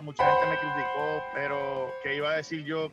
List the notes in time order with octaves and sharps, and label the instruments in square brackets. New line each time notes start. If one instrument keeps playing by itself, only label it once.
[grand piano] C5 F#5 G5 B5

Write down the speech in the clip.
Mucha gente me criticó, pero ¿qué iba a decir yo?